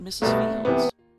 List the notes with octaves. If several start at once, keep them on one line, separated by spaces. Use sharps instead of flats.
C2 B2 A3
C3 E3 B3